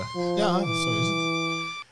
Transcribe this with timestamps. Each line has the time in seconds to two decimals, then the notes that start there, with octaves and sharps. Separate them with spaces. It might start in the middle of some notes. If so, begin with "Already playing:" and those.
Already playing: C6
0.15 F3
0.65 E3 D6